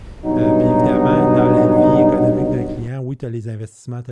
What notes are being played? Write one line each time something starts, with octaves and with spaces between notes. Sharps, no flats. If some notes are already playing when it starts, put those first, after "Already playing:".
G2 B2 F#3 D#4